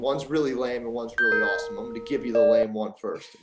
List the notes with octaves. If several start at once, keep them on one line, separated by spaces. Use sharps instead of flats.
G6
A#4
D5